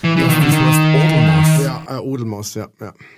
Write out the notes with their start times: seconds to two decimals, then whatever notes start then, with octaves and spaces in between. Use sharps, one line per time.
0.04 E3
0.17 E3
0.29 D#3
0.41 D3
0.52 D#3